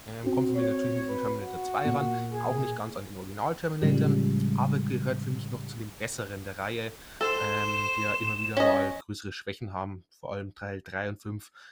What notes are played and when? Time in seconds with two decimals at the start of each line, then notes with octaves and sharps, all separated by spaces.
0.23 C4 F#4
0.56 C#5
1.08 B4
1.41 F#4
1.85 A#2
2.32 G#4
3.82 A2 C#3 F3 G3 G#3
7.21 A4 C5 E7
8.57 C#4 D#5